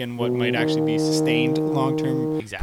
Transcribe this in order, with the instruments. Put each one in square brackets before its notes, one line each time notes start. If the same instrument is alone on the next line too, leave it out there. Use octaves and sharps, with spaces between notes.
[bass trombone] B2
D#3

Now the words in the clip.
and what might actually be sustained long term Exactly.